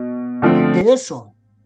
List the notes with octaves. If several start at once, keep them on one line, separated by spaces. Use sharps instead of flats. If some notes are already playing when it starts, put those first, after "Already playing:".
Already playing: B2
D3 F3 A3 C4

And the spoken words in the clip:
de eso,